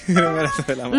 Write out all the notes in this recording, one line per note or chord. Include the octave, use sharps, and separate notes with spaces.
E5
G4
C#5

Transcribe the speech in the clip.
El embarazo de la Mari.